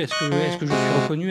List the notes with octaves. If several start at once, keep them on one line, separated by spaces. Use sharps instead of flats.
D#5 C#6 F#6
F3
C3 G#3 F#4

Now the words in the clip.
Est-ce que, est que je suis reconnu?